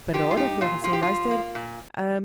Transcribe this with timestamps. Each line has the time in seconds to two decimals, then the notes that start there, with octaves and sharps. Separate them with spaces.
0.13 F3 G4
0.31 F4
0.36 D#4 G4
0.61 A#2 F4
0.84 F3 F4
0.93 G4
1.03 F3 F4
1.31 A#3
1.55 A#2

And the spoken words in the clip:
beraader vir jou gaan sê luister, Ehm